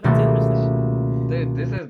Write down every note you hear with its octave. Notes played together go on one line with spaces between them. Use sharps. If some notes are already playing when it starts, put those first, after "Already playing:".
C#2 B2 D#3 G3 A3 A#3